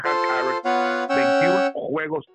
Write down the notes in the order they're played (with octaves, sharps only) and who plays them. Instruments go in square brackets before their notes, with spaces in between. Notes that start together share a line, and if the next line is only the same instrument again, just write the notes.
[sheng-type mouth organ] F4 A4 C5 C6
B3 F4 B4 C#5 F5 F#5
C#4 C#5 F#5 G5 E6